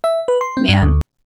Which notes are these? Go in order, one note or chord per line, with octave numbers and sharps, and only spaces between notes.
E5
B4
C6
C4
G2
D2